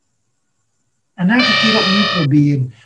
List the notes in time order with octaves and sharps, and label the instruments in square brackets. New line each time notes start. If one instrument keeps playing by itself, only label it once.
[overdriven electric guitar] D5 D#5